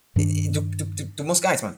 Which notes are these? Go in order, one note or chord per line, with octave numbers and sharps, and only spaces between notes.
G2 D#3 D4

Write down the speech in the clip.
du, du, du musst gar nichts machen.